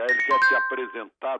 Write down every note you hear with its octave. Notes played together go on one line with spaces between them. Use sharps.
A#6
C#7
C6
G6